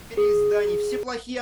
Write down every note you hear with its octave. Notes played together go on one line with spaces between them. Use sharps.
G#4